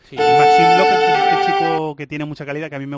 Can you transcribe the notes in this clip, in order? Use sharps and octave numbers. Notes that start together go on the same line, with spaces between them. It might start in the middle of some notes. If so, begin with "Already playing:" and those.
A4 F#5
G4